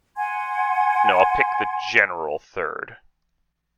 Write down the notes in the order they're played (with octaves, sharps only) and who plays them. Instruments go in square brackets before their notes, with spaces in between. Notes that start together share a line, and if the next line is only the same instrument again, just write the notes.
[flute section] F#5 G#5 C6 G#6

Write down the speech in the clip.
No, I'll pick the general third.